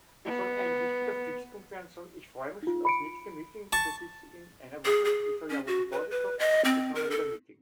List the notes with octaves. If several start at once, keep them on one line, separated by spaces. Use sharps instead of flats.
B3
D#4 F4
B5 C#7 D7
A5 C#6
G#4
G#4
C#4
F#4
B4
B4
D#5
C4
A#4
A4